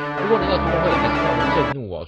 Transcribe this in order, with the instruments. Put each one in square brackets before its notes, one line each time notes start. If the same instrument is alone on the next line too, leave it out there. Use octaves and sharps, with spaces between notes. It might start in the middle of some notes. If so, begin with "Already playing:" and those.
Already playing: [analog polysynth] D3 D4
C#3
C#2
E3
C#4
C#2 D4
E3 D4
C#2 E4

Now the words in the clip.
不过呢，药师工会还是非常的震怒哦。